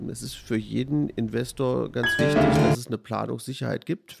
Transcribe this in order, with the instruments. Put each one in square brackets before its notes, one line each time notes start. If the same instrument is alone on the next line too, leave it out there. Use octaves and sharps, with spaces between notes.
[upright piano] G#6 F#7
[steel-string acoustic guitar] D3 G3 D4
[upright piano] D#2 C#3 A3
[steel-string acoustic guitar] D3 F4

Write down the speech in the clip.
Es ist für jeden Investor ganz wichtig, dass es eine Planungssicherheit gibt.